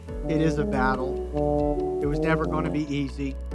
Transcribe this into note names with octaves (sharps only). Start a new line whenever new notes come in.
D3
G#3
F#4
D3
F#4
D#3
F2